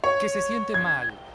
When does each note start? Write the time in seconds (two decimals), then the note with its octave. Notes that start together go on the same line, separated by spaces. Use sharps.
0.04 C#5
0.74 G#6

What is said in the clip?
Que se siente mal.